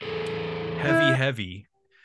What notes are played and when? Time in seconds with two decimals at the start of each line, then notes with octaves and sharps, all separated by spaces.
0.02 E2 G#4 A4
0.87 E4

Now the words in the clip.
Heavy Heavy.